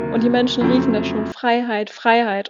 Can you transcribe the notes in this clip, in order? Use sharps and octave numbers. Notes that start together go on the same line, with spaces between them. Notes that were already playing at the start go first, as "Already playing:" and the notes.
Already playing: D2 C3 D#3 F#3 A#3
F2 C#3 F#3 A3 C4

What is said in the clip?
Und die Menschen riefen da schon Freiheit, Freiheit.